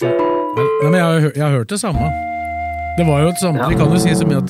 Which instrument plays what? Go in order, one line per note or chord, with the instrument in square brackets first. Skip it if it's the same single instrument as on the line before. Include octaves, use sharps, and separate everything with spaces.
[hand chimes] F4 G#4 B4 C#5 E5
D#4 B5
A4 C6 F6
C#5 C#7
[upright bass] D#2 D#4 [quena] F5
[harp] F#1 C2 F#3 [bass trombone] A2 [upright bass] C3 F3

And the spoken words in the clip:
få. Neida. Nei, men jeg har, jeg har hørt det samme. Det var jo et samtale, Ja. Vi kan jo si så mye at